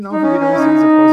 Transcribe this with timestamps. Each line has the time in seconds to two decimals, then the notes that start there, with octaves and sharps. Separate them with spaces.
0.12 D#4
0.22 C#4
0.40 C#4
0.52 E4
0.57 D#4